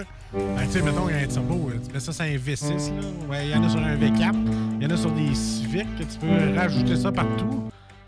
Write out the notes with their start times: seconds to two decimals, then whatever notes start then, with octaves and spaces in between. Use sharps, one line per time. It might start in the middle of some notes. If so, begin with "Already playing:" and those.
0.33 G2 G3
0.79 D3
1.25 B2
2.62 D3
3.53 A2 A3
4.00 A2 A3
4.45 A2 A3
4.90 A2 A3
6.28 G2 G3
6.74 B2 B3
7.19 A2 A3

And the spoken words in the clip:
Ben, tu sais, mettons, il y a un turbo, tu mets ça sur un V6, là. Ouais, il y en a sur un V4, il y en a sur des Civic, que tu peux rajouter ça partout.